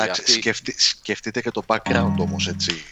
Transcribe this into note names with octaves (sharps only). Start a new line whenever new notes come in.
F#2 D#3 F3 G3 C#4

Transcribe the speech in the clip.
Εντάξει, αυτοί- σκεφτεί- σκεφτείτε και το background όμως, έτσι.